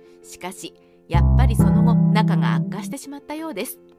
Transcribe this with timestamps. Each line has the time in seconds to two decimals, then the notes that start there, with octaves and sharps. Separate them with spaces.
1.14 C2
1.59 E3 G3